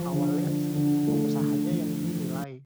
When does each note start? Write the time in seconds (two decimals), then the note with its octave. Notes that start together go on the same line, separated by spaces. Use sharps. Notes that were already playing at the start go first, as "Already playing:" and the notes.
Already playing: F3
0.12 D3
0.44 D3
0.76 D3
1.07 A3
1.39 D3
1.70 F3
2.02 F3